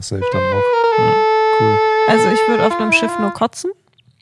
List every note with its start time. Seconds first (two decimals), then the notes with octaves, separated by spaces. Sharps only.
0.21 B4
0.33 C5
0.53 B4
0.73 A#4
0.84 A#4
0.92 A4
2.70 F4
2.90 E4
3.09 F4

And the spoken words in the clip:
safe dann auch. ja. ja, cool. Also ich würde auf einem Schiff nur kotzen.